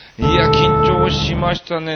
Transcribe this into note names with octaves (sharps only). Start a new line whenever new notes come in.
D#1 C#2 D3 A4